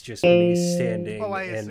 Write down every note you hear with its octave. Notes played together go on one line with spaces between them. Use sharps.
F3